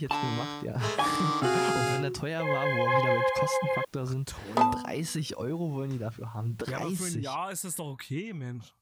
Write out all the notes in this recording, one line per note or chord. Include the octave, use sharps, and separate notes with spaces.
D3 A5
G#3 A3
D3 D#3 G#5 D6
C3 F#4 G#4 F5
C5 G#5 C6
B3 C5 A5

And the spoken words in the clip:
jetzt gemacht, ja. Auch wenn er teuer war, wo wir wieder mit Kostenfaktor sind. Teuer. 30 Euro wollen die dafür haben. 30. Ja, aber für ein Jahr ist das doch okay, Mensch.